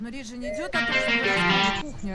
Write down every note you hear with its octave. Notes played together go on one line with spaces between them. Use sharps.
A#3
C4
A#3
G3
F3
G3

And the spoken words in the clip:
но речь же не идет о том, что вы раскрыли кухню,